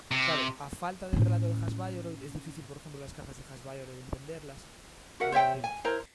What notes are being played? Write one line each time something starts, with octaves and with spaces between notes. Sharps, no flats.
C3
A2 C#4
F#4 A#4 E5 F#5
C5 C#5 E5 G5
G#5
E4 A#4 C5 A#5